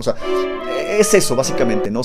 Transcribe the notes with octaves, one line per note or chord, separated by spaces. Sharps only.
C#4 E4 F#4 D5 C6
B3 E5
A4 D#5
F3 F#3 E4 F#4 B4 D5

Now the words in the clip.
O sea, e-, es eso básicamente, ¿no?